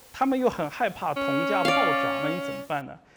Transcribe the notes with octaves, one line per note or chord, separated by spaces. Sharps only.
C#4
D5 F5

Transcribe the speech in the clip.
他们又很害怕铜价暴涨，那你怎么办呢？